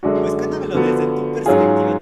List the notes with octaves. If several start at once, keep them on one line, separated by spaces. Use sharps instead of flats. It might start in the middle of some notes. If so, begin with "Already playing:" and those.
F#2 D3 G#3 D4 F#4
D3 F3 B3 F#4
G#2 F#3 C#4 F4 G#4